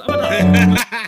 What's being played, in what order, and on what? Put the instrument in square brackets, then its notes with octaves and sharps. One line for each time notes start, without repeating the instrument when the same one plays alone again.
[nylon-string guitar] D5
E5
F#2 D3 F#3 D5